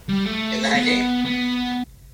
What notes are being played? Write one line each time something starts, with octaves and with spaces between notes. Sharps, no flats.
G3
A3
B3
B3